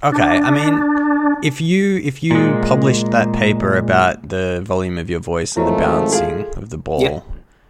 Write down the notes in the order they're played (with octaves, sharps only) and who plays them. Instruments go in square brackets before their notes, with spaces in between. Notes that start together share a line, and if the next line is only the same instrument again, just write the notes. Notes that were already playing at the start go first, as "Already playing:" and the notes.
[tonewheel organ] D4
[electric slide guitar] A#2 G#3
[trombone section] G#1 F3 [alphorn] A3 [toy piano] E4 F#4 D#5 [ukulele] C#5
[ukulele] F4 G#4 [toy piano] A4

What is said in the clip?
Okay, I mean, if you if you published that paper about the volume of your voice and the bouncing of the ball, Yeah.